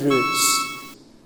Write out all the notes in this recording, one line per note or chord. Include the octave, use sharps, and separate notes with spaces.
C#6 E6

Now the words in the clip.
roots.